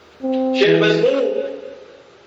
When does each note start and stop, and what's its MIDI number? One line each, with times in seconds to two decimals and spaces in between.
0.22 0.65 60
0.65 1.01 52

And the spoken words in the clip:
Sheikh Mazmoon,